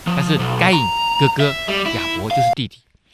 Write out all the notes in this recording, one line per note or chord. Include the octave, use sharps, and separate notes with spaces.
F3
B1
A#5
E5
G3
E4
F5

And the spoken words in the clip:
但是该隐哥哥亚伯就是弟弟，